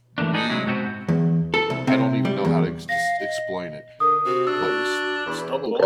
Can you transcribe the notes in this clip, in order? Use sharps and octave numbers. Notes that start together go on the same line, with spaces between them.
E3 A3 A#3 D4
D4 D#4 F#4 G#4 A4 B4
C3 F#3 G#3 E4
G#2 B2 B3 C4 F4 F#4
E2
A4
C2
C3
G3
E2
F5 A#6
D#5
D3 A#4 D#6
C3 F#4
D4 E6
E2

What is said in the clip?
we, I don't even know how to ex- explain it. Really, But- just stumbled Okay.